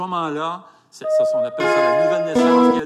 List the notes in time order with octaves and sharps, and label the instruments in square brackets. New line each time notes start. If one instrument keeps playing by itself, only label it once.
[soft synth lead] D#5
[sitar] F4 G#4
[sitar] A#3 E4 [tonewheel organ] B3 [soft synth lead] A#4